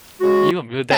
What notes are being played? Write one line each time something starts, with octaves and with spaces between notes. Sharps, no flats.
C#3 G#3 F#4